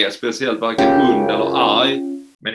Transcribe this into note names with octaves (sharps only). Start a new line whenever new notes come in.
C#2 F#2 C#3 C#4 F4 G4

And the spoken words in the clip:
är speciellt varken und eller arg. Men